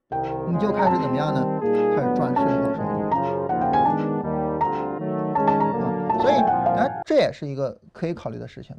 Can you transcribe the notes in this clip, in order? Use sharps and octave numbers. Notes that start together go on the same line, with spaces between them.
C2 C3 D#3 G5
F2 C#3 F3 G#3
A#5
F#1 E2 B2 G#3 C4 A5
D#3 G3 C4
A#2 G3 A#3 D#4 G#4
A1 G2 D3 F#3 B3
C#2 B2 F#3 A3 C#4 A5
A1 G#2 D#3 G#3
F#2 C#3 F3 A#5
D#2 C#3 F3 F#5
G5
G#5
D#3 G#3 B3 D4 A5
D#2 D#3 G3
D2 D3 G3 C4 F4 A#5
D#3 F#3 A3
D#3 G#3 C#4 A5
A5
A#5
D3 F#3 A#3
B1 A#2 F#3 A3 A5
A5
G#5
G5
C2 A#2 F3 F#5
F5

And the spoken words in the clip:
你就开始怎么样呢？开始赚税后收入了，啊？所以，哎，这也是一个可以考虑的事情。